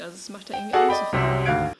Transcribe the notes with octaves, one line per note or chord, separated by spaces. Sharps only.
G5
F#4 G#4 A4 D5 F#5 G#5
D5 D#5 G5 B5
C2 F#2 C3 G4 C#5 E5
G#1 D2 F5 F#6 G#6 D7